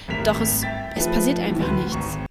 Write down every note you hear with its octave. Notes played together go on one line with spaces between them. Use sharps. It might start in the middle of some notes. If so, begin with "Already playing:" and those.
G#1 G2 A3 A#4 B6 F7
E5 G5 A6 B6
F3 A3 B4
A2 E3
D2 F#4 B4 C6
G#1 A#5 C#6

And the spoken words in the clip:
doch es, es passiert einfach nichts.